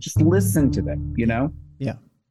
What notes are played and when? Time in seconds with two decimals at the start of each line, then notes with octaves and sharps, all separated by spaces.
0.16 G#2 D3 F#3
0.59 D#1 D3 D4